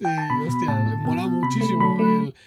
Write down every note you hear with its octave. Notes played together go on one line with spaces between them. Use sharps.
G5
A5
B2 B5
B2
A2 A5
A2
B2
B2
C3 B5
A3
F#3 B5
A3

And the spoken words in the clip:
Y hostia, mola muchísimo el.